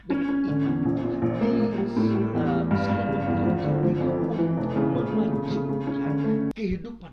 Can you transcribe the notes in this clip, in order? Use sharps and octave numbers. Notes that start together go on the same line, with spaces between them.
C#4
C#4
D3
E2
A#1
A#2
A#1
A#3
A#3
G3
A2
G3
E2
E2
G2
G2
C#3
E2
F3
D3
F3
F2
E3
E3
F1
C#3
A#1
A3
C#3
C#3
C#3
C#4
D3
A3